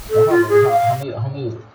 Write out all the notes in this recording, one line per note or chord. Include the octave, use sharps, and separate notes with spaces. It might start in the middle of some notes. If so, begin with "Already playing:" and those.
A4
F4
G#4
F5